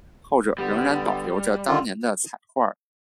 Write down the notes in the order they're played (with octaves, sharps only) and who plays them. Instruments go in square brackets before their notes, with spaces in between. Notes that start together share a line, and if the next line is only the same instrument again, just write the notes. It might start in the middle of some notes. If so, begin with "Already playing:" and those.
[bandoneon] D3 B3 [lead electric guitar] G3
[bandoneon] D3 D#3 F4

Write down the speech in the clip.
后者仍然保留着当年的彩画，